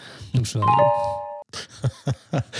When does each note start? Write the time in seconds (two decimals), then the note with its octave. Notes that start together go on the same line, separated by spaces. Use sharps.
0.62 C6
0.68 G#5
0.73 A#5
0.79 D5